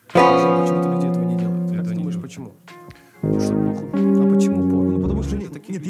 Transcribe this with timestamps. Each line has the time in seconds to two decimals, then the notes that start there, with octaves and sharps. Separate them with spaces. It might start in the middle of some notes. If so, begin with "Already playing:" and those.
0.15 F3 B3 C#4
3.23 G#1 D#3
3.93 G3 C#4
4.52 F#2
5.05 C#2